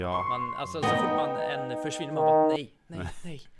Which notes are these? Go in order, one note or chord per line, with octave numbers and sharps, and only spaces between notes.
C6 C#6
B3 D#4 D#5 G5
D#3